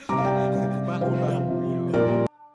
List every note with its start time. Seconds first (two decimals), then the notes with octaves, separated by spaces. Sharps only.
0.09 C3 G3 A#5 D6
0.18 F5
0.24 D5 G5
0.55 C3 G3
1.01 C3 F3 C5 F5
1.47 C3 F3
1.94 A#2 G3 A#4 D5